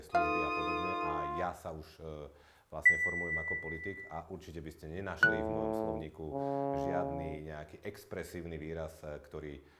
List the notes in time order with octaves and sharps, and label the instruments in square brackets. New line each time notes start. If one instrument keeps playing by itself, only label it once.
[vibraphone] D#4 A4 B4 [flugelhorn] F4 [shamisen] F5 [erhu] D#6
[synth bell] B6
[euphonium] A2 [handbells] F#6
[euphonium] C#3